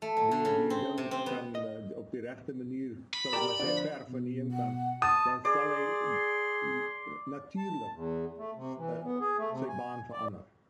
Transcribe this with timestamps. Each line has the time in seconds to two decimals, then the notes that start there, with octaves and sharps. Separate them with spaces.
0.02 A3
0.17 F#3
0.31 D3
0.45 C#3
0.70 C4
0.98 C3
1.11 C4
1.26 B3
1.55 D#5
3.14 B5
3.33 G4 A#4 D5 A5 A#5
3.60 D3 F3 D5
4.08 B2
4.51 F#5
5.02 A5 D#6
5.45 G#4 D5 C6
7.58 A5
7.93 E2
8.38 A3
8.56 C3
8.77 E3
9.03 B3
9.21 G#4
9.38 A3
9.50 C3
9.68 G#5
10.13 D5